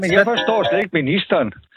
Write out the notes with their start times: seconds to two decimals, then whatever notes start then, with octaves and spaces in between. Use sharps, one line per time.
0.09 D#5
0.37 D4 F4 C5 D#5
0.64 D5 F5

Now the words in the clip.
Men jeg forstår slet ikke ministeren.